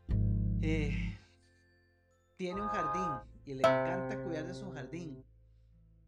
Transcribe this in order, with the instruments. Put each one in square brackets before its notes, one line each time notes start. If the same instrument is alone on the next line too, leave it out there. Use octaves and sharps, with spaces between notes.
[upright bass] G#1 F3
[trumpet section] G#3 D#4 F4 C5 G#5 D#6
[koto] C3 [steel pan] E5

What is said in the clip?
eh, tiene un jardín y le encanta cuidar de su jardín.